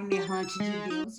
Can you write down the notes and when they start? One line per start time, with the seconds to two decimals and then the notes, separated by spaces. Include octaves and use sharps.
0.12 G4
0.27 A6
0.43 E6
0.60 G#3
0.90 D#4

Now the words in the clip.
inerrante de Deus,